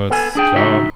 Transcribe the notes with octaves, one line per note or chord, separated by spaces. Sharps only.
B3 A4 G#5
D4 G#4 G5
C#2 D#4 F#4 E5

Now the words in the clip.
willst, klar.